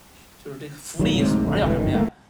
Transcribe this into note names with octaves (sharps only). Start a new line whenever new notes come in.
D#3 F#3 A#3
D2 G#2 C3
A#1 D3
E1 D2 D#3 E3
G1 F#2 D#3
A3 A#3